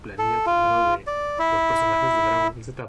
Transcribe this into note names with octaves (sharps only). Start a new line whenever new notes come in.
A4
F4
D5
E4